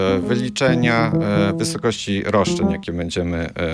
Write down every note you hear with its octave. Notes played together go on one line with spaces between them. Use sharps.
C4
G#3
E3
E3
D#3
E3
E3
F3
G3